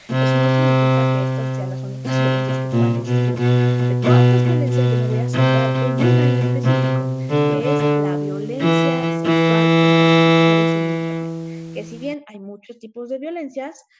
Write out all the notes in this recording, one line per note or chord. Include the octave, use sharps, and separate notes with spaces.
C3
C3
A#2
B2
B2
B2
B2
C3
B2
C3
D3
D3
E3
E3